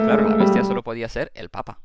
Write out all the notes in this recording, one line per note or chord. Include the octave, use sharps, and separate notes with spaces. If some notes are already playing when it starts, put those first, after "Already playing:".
Already playing: A3 A#3
G#3
A3
G3
G3